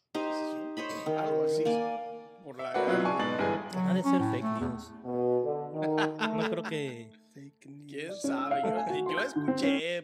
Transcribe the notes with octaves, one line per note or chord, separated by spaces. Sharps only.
D#4 G4 C5 D#5
C5 C#5 D#5 B5
D#3
A#3 D5 G#5
E5
A3 F#4 A#4 B4 D5 F#5
C2 B2 F#3 E4 F4 F#6
D5 G#5 A5 C#6
G#2 B2 G#3 A6 F#7
G1 E3 G3 G#4 G#5
F#3
C#4
A2
A3
E2
B2
D3
D#3
A3
D5
C#4
E6
F5
A3
G#5
F#4
C6
G6
D3
C4
C#4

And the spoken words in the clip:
recesión. Algo así. Por la gas, güey. Ha de ser fake news. No creo que. Fake news. ¿Quién sabe? Yo, yo escuché,